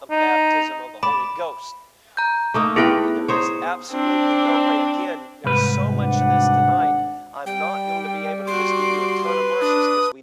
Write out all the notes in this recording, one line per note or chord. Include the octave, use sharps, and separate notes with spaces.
D#4
D5 B5
A#5 G6
A3 A#3 D#4
B3 E4 G4 G#4 B4 G5
D#4 C5 C#5
C4 D4
C2 G#2 B4
G#1 D4 F#5
G3 G5
F#4 C6 D6
B4
D4 D#6